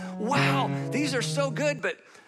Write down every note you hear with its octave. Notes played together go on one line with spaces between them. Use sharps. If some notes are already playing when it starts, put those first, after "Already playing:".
Already playing: F#3
C#3
E3
D#3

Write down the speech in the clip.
wow, these are so good, but